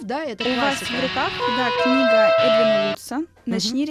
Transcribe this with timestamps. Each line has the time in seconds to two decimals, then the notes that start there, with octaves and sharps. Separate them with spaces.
0.41 A#3 E4
0.86 F#3 G#3
1.40 G4 B4 C6
1.79 C5 E5
2.39 D3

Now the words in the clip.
да, это У классика. вас в руках, да, книга Эдвина Лутца «Начни угу.